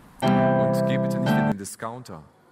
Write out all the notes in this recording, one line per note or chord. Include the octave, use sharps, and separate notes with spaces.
C3 E3 G3 B3 G5
D3 A3 G5